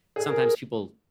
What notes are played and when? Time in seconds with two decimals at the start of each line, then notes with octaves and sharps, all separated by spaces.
0.16 G#4
0.28 A#4